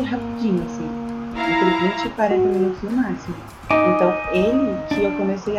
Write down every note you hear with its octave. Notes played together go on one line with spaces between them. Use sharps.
A#3
E4 F5 A#5
F#4
D#4 D#5 G#5 D6
D4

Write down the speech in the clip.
rapidinho, assim, entre 20 e 40 minutos no máximo. Então, ele que eu comecei